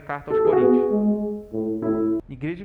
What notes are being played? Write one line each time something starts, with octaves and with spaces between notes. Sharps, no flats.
A4
G#4
F#4
B3 G#4
G#3
A2
A2 E4